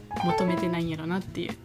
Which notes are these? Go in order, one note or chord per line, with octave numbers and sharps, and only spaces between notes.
G#5
G5
A4
C#5
E4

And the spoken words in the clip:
求めてないんやろなっていう。